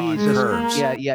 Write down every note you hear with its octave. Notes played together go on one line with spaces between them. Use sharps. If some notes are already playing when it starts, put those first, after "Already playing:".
G#3
A#3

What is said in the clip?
Jesus. on curves. Yeah, yeah.